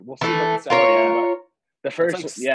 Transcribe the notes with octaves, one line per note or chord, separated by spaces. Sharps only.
E3 A3
F4 A#4 C#5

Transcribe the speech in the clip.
We'll see about the second Oh, yeah. one, but the first, like yeah.